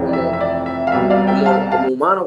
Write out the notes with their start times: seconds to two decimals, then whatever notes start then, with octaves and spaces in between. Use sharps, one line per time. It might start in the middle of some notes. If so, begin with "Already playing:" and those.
Already playing: F1 F2 E3
0.09 D5
0.13 E5
0.33 E5
0.41 D5
0.66 E5
0.87 F5
0.92 C2 B2 G3 E5
1.10 D5 F5
1.27 E5 G5
1.46 F5 A5
1.72 F5 A5